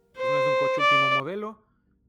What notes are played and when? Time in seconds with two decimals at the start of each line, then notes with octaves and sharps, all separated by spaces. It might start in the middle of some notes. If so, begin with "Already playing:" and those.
0.17 C5
0.80 D5